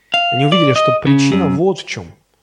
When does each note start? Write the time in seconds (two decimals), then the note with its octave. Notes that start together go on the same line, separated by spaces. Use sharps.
0.14 F5
0.52 D5
0.76 D#5
1.07 C#3
1.32 F#2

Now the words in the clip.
Они увидели, что причина вот в чем–